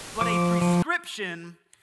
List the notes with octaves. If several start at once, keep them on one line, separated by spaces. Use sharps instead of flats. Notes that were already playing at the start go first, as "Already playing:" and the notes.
F3 D6
F3